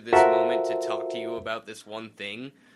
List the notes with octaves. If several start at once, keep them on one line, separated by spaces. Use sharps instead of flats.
F4 F#4 A4 A#4 C5 E5